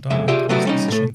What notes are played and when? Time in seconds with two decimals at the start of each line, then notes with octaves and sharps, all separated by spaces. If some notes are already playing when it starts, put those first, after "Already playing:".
0.10 B1 F2 G#3 E5
0.28 F4 G4 G#4 D5 E5 G5
0.49 F#3 G3 A3 B3 E4 F#4
0.65 G3 C#4 D#4
0.88 A2 A3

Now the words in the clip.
da. Draußen ist es schon